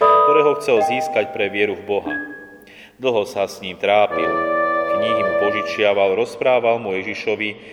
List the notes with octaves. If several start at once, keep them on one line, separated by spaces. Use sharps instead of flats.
A4 B4 D5 E5 B5 D#6
D#5 G5
D4 G#6
E2 C#5 D5